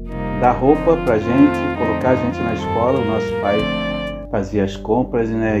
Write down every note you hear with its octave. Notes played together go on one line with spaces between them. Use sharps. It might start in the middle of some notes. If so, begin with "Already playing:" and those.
C3 G3 A#3 D#4
D3 F3 C4 D#4
F4
D#3 A3 C4 F4
D3 F3 A3 C4 D#4
D#4
D#3 G3 C4 F4
A4
A2 G3 A#3 A#4
D3 F3 A3 C4 D5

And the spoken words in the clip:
dar roupa para a gente, colocar a gente na escola. O nosso pai fazia as compras, né?